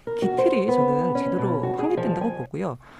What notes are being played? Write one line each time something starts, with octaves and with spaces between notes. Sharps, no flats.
A#4
F#4
C5
B3
C#4
B2
F#4
G#4
F3
G#5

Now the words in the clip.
기틀이 저는 제대로 확립된다고 보고요.